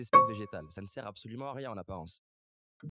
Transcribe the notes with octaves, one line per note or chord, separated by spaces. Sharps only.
C5 C#6